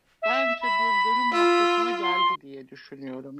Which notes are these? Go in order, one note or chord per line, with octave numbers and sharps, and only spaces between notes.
E5
B5
F4 E6
C6